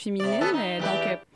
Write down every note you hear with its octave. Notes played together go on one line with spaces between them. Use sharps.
C3 D5
B3 C#4 A4
D#4
E2 G4 B4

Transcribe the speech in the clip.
féminines. Euh, donc, euh,